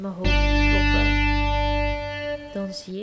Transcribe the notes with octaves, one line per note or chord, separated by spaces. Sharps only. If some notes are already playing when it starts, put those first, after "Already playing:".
G1 D4